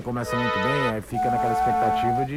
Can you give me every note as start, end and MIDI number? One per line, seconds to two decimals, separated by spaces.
0.24 0.89 69
0.24 0.89 71
0.24 0.89 75
1.15 2.08 57
1.15 2.24 78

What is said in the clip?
começa muito bem, aí fica naquela expectativa de